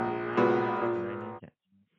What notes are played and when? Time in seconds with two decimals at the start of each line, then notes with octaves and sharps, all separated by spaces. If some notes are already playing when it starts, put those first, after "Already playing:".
Already playing: A#1 G#3
0.37 A#2 G#3 B3 F#4
0.82 A#2